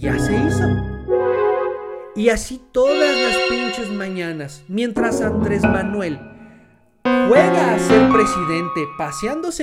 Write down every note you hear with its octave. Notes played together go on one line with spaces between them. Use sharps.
C2 G2 B2 G#4 G#6
F#4 G#4 B4 C5
F#4 C5 F6
A#3 D#4 F4 F#4 A4
C4 C#4 F#4 A#4 C#5
F1
E2
B1 F#6 D#7
B3 C5
F3 C#4 F#4 B6
B1 C4
C#6 D#6